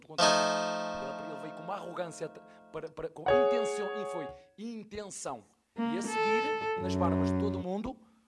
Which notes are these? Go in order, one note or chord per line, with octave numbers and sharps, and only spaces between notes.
F3 A3 D#4 G#5
G#4 C#5 F#5
A#3
A4
F#2